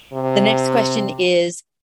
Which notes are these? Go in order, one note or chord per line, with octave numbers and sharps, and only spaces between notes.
C3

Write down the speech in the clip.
The next question is